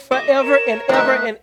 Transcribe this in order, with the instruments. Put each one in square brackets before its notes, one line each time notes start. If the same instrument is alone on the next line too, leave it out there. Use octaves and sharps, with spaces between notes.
[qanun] D#5 E5 D6
[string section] A#4 C#5 [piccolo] E7
[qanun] A3 E5 [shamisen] B3 D#4 [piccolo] F#6